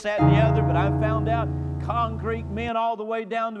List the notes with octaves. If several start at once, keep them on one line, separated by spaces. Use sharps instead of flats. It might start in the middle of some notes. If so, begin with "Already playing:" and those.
E2 C#3 D#4 F5